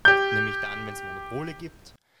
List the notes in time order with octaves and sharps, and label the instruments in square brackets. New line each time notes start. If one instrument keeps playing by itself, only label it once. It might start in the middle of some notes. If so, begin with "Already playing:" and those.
[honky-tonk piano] G4 G6